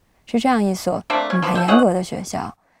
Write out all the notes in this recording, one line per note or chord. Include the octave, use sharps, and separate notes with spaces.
A3 A#3 C4 D4
C#4
F3 B3 D4
A4 G5
G#4 C#5 D#5 F#5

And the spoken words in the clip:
是这样一所嗯很严格的学校。